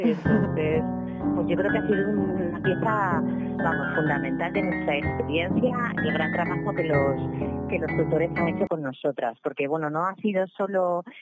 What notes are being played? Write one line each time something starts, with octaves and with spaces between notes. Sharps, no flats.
F#1 F2 C3 F3 G6 A6
E2 B2 F#3
A1 G2 D3
G6
D#2 D3 F#3 F#6 G#6
G6 A6
A1 G2 D#3 F#3
C#2 C3 E3 F#6 G#6
F6 G6
E1 E2 B2 F#3
E1 E2 C#3 F3 G6 A6
F#6 G#6
F6 G6
F#6 G#6
C2 C3 E3 G6 A6
D#2 D#3 F#3 C7
C#7
A#6 C7
F1 F2 C3 A#6 C7
G#1 G#2 F3
B1 A2 F3 G#6 A#6
A6 B6
A6 B6
A#6 C7
D2 C#3 E3 B6 C#7
A#6 C7
F#1 F2 C3 E3 A#6 C7
E1 E2 C#3
D2 C#3 E3 B6 C#7
A1 G#2 D#3 F#3 B6 C#7